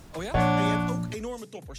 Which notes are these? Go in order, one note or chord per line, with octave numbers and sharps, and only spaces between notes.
A#2 F3 D4 C#5 F#5